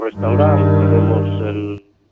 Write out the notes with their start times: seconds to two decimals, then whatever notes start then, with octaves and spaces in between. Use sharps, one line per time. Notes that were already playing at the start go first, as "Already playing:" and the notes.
0.16 G2 D#3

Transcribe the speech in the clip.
restaurante, tenemos el,